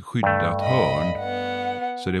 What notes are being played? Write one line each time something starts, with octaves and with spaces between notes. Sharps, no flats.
G2 A3
D#5 B5
B3 F#5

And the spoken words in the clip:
skyddat hörn. Så det